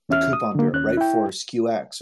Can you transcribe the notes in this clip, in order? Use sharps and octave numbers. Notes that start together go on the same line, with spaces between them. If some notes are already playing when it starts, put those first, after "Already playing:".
E2 C#4 E5 F6
D#6
D3 A#3
D#2 C#4 F#6
E4 G5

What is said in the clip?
the coupon bureau, right? For SKUX